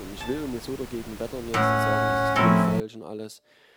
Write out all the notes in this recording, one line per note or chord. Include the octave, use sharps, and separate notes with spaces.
A5
A2 C#4 F#5
A2 F3 C4 C#4 E4 F#4 A4 A#4